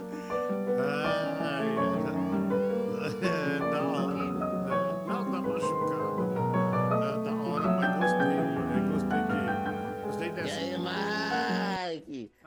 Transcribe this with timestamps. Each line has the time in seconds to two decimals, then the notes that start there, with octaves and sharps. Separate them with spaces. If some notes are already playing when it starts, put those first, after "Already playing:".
Already playing: F#3 A#3 D4
0.12 D4
0.30 B3 D5 D6
0.49 G3
0.67 B3
0.85 B3
1.05 E3 D5 D6
1.22 C#4
1.40 E3
1.59 A3
1.77 F#2 C#5 C#6
1.95 D#3
2.13 F#2
2.32 G3
2.50 D3 B4 B5
2.69 A#3
2.88 D3
3.06 D3
3.24 F3 C#5 C#6
3.42 C#3
3.61 A#3 D5 D6
3.79 C#3
3.97 F#3 D#6
4.08 E6
4.16 E2 D#6
4.31 F#3 E6
4.41 D#5 D#6
4.52 F#3
4.70 E3 C#5 C#6
4.89 E3
5.07 G3 C5 C6
5.26 C4
5.44 G#2 B4 B5
5.62 D#3 C5 C6
5.75 C6
5.80 D#3 B4 B5
5.99 G#2 C5 C6
6.17 F#3 B4 B5
6.36 B2 A#4 A#5
6.54 F#3 C#5 C#6
6.72 B2 D5 D6
6.91 A3 D#5 D#6
7.09 A3
7.27 A3
7.46 F3
7.57 D#6
7.64 F#3 E5 E6
7.82 D4 G5 G6
8.01 B3 G#5 G#6
8.19 C#3 G5 G6
8.38 E3
8.56 E2
8.74 G3
8.93 E2
9.10 A3 F#5 F#6
9.29 G2 F5 F6
9.48 D3 G5 G6
9.65 D3 G5 G6
9.84 G2
10.03 G#3
10.21 E3
10.39 G2
10.57 C#4
10.77 F3
10.94 G#3
11.13 C#4
11.31 A#3 F#5 F#6
11.49 F#3